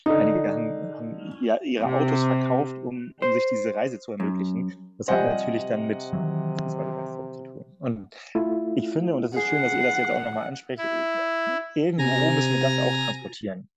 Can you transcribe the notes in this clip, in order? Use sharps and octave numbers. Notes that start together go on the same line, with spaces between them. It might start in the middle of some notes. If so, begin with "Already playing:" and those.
D3 D#4
C3
C5
F#2
C3 F3 G3 C5 D#5 F#5 G#5
D#3 E3 F#3
A3 E4 F4
G#4 F#5 C7
E4
C3 G#5 A#5 A#6